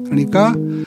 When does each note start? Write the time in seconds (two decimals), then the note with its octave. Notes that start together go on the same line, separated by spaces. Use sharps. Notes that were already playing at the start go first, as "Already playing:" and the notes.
Already playing: B3
0.11 G#3
0.33 D#3
0.55 D#3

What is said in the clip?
그러니까